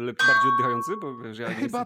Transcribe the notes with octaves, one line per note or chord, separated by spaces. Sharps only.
C#6 D#6 G6